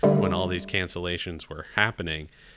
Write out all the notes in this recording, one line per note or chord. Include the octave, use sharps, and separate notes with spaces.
D3 G3 A3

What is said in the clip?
when all these cancellations were happening.